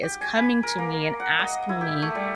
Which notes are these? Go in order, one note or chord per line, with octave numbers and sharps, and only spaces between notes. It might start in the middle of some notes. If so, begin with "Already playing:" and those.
G4
G#5
B5
A#4
A#3
F#5
D#5
E4
G4
A3
G3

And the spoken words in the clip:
is coming to me and asking me